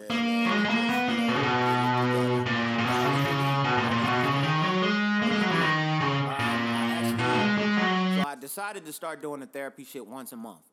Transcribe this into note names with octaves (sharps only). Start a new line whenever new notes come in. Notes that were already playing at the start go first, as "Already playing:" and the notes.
A#3
F#3
G#3
G#3
A#3
B3
A#3
B2
C#3
B2
A#2
A#2
B2
C#3
C#3
B2
A#2
A#2
B2
C#3
D#3
F#3
G#3
A#3
G#3
F#3
E3
D#3
C#3
A#2
B2
A#3
G#3
G#3
F#3